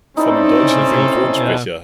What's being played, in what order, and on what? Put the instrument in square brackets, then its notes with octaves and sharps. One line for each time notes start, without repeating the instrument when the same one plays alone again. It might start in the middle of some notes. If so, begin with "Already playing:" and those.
[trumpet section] C4 C#4 A4 [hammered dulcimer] D#4 E4 D5